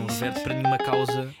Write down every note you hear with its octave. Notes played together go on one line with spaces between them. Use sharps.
A#3
C4
D4
D#4
G4
G#4
G#4
G#4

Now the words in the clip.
não sim, reverte sim. para nenhuma causa.